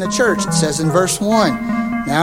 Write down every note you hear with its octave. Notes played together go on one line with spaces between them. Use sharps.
G#3
G#3
G3
E3
D#3
C#3
A#3
G#3
A#3
G#3
A#3
A#3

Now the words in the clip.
the church. It says in verse 1 now,